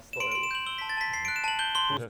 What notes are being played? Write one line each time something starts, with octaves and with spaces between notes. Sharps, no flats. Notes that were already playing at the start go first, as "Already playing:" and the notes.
E7
C6 D7
C6 D7
E7
G6 F#7
E6 G7
A5 B6
A6
A5 B6
A5 C7
F#6 D7
E7
A5 F#7
G6 G7
C6 G7